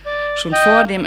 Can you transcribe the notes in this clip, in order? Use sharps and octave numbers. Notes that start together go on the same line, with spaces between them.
D5
D#5 G5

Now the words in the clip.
Schon vor dem